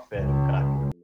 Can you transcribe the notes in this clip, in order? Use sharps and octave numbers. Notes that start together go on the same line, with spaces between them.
C#2